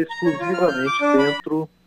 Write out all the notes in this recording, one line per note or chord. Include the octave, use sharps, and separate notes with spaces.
A#5
C#5
F4
F6
G6
D6
D4
B5